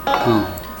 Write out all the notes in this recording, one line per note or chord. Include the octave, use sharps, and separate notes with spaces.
C#4
F#4
D#4